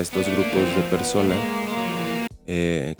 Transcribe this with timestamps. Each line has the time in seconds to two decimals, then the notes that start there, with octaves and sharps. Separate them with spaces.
0.13 B3 D4
0.25 A3
0.38 A#3
0.52 E3 C4
0.65 F3
0.91 B3
1.19 A3
1.29 G#3 A#3
1.68 G#3 A#3
1.77 F#3
1.88 F3
1.97 E3
2.06 A#3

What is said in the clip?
estos grupos de personas eh,